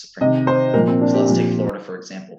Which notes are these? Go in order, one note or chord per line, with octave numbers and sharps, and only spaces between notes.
C3 D#3 D#5
C5
A#2 F3 A#4
C4
D4
G4
A#2 F3